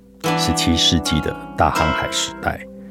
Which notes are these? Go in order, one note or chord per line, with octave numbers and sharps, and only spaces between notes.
E3 B3 D4
C#4
E4 A#4 C5 E5